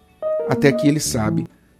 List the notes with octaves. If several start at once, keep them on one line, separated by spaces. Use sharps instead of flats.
D#5
A#4
A#3
D#5
D4
D2
E3